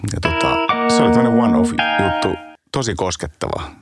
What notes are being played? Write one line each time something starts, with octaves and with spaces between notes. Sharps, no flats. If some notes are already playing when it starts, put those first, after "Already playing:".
E4 A#4
A#3 A#4 D#5 F#5 D6
D#4 F5 G5 G#5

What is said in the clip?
Ja tota, se oli tämmöinen one-off juttu, tosi koskettava.